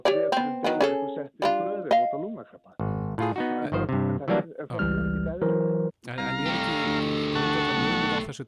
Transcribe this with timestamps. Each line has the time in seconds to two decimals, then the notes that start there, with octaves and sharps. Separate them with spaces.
0.05 G4 C#5 D5
0.32 B3 C4
0.64 D#3 F#3 B3
0.81 C#4 G#4 A4
1.42 G3 D4 F4
1.91 D#5 F5
2.79 G#1
3.18 A2 F4 G#4
3.36 B3 D#4 F#4
3.72 G1 D#3 F3 C5
3.89 G2 C3
4.28 E3 F#3 G3 A#3 D4
4.79 G#1 C#2 E3 G3 F6
5.42 E3 F#3 A#4 C5
6.18 C2 F5 A#5
6.46 A3 G4
6.86 D2
7.35 F#5 A5 C#6
7.76 B1